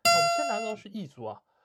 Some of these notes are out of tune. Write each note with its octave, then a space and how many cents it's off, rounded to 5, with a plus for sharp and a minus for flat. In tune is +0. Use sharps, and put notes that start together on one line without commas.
F5 -35